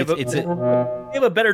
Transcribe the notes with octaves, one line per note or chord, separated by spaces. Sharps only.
B2
E3
F3
B2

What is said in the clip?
it's, have a- it's a They have a better.